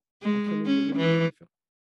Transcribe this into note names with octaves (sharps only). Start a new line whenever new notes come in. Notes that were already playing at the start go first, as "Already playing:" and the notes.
G#3
C#4
E3